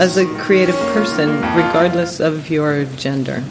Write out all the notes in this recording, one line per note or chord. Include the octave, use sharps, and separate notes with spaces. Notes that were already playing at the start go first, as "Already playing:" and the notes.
D#3
D#3
D#3
D#3
C#4
A#3
F4
D#3
A#3
F2
F4
F4